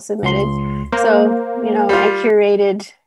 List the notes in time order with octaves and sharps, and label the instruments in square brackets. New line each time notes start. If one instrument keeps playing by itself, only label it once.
[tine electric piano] C#2 C6
[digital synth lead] A#3 [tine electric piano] C5
[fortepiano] G3 F4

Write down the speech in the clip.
submitted. So, you know, I curated